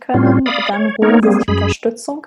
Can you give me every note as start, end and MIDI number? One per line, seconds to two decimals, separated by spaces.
0.14 0.39 45
0.14 0.39 55
0.14 0.39 61
0.14 0.39 65
0.46 0.70 74
0.46 0.70 77
0.46 0.70 83
0.46 0.70 87
0.73 0.96 73
1.02 1.20 58
1.02 1.20 59
1.02 1.20 63
1.02 1.20 70
1.02 1.20 73
1.23 1.43 55
1.23 1.43 58
1.23 1.43 60
1.23 1.43 68
1.48 1.72 42
1.48 1.72 68
1.48 1.72 83